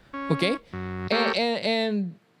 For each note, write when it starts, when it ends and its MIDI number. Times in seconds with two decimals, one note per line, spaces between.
0.13 0.57 61
0.73 1.08 42
1.12 1.32 57
1.12 1.32 58
1.12 1.32 67
1.12 1.32 73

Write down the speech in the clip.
Okay? And, and, and